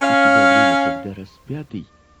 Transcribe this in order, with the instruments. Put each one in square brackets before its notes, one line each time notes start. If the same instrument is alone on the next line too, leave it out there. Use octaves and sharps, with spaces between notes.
[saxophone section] C#4 F5